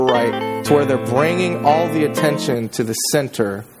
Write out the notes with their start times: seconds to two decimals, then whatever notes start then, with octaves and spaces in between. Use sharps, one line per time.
0.09 A4
0.14 A2 A3 C4 A#4
0.33 G4
0.41 A4
0.66 A2 A3 C4
1.16 A#2 A3 C4
1.67 A#2 A3 C4
2.17 F3 A3 D#4 C5